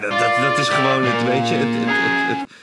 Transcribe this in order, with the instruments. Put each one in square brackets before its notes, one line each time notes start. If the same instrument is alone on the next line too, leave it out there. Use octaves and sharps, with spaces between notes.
[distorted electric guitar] F4 [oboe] D5
[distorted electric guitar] E4 G4
A#2 A#3
[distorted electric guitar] C#4 A#5 [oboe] G#4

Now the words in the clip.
dat, dat, dat is gewoon het, weet je, het, het, het, het,